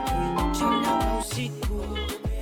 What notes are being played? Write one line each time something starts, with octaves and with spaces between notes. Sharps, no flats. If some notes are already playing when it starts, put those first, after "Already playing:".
Already playing: C4 G5 A#5
F3
D4 A5 C6
A#3 A#5 D6
E4 G5 A#5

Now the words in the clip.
Chana na usiku,